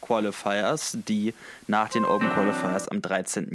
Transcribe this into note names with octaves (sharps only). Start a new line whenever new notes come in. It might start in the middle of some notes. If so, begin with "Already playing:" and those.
C5
E3 F#3 C4 D4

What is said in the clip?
Qualifiers, die nach den Open Qualifiers am 13.